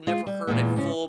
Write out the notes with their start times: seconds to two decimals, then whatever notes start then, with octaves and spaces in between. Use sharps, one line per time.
0.07 G#3 F4
0.27 G3
0.47 E2 A#2 E3 G#3 B3
0.76 G#2 C#3 C#4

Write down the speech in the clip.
never heard a full